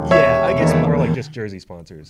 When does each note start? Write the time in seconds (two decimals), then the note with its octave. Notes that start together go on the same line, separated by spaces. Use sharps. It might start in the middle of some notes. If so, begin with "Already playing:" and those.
Already playing: E1 D#2 D#3
0.11 C#5 E5
0.60 E1 E2 D#3 A#3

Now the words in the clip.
Yeah, I guess more, my- more like just jersey sponsors.